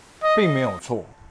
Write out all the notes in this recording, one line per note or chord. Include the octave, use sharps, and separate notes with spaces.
D#5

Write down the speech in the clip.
并没有错，